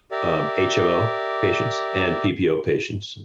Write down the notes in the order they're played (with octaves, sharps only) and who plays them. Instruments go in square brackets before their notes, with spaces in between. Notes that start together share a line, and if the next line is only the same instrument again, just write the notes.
[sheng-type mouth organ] G4 A#4 D5 E5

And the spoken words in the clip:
um, HMO patients and PPO patients.